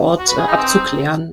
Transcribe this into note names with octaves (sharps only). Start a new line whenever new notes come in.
F#4
B4
G#4
D#4
C4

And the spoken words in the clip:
Ort äh, abzuklären.